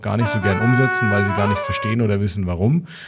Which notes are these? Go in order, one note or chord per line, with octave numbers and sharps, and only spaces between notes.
E4
D4
F#4
A4
F#4
E4
G#4
B4
D5
C#5